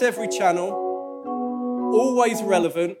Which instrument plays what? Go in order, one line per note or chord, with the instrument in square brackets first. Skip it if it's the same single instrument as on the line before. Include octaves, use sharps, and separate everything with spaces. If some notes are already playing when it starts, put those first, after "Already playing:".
[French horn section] C#4 [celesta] F#4 B4 E5 G#5
[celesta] F#4 B4 F#5 C#6
[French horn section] B3 [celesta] D4 G#4 B4 F#5 C#6
[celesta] F#4 C#5 F#5 B5
[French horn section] A3 [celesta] A4 E5 G#5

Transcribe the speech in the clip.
every channel, always relevant,